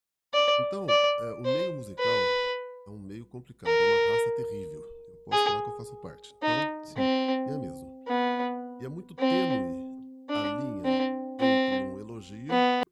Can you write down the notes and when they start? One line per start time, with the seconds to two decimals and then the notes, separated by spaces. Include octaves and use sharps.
0.34 D5
0.89 D5
1.45 C5
1.99 B4
3.66 A#4
5.32 G#4
6.43 D#4
6.97 C4
8.08 B3
9.19 C4
10.29 D4
10.85 C4
11.40 C4
12.50 B3